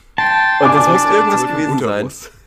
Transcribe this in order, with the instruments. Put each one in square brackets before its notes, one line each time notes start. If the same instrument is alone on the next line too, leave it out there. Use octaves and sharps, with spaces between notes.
[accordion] G5 C6 [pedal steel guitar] A5
[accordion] D4 [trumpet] D5 [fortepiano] G#5 D6